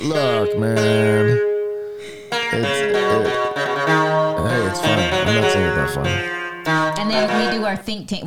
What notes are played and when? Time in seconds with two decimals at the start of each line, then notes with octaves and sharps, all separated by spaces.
0.15 G#3
0.76 G#3
2.32 A#3
2.63 C#3
2.94 B2
3.25 B2
3.56 C#3
3.66 B2
3.76 C#3
3.87 D#3
4.49 F3
4.83 D#3
4.97 F3
5.11 F#3
5.27 G#3
5.42 F#3
6.04 F3
6.66 D#3
7.12 B2
7.28 A#2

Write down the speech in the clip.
Look, man, it's. It, hey, it's fun. I'm not saying it's not fun. And then we do our think tank.